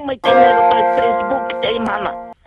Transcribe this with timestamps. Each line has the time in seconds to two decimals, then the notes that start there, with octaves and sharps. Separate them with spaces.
0.24 F3 A#3 C5 F5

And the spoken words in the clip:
mai te nei roto i Facebook te mana.